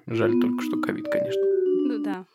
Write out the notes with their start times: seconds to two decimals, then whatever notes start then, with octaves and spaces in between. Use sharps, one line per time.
0.14 F4
0.29 B3
0.61 D#4
1.04 D5
1.26 G4
1.51 F#4
1.66 D4
1.79 D4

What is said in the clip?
Жаль только, что ковид, конечно. Ну да.